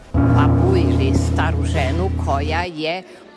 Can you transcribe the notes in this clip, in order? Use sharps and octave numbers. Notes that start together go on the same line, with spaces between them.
E2 A#2 C#4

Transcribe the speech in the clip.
babu ili staru ženu koja je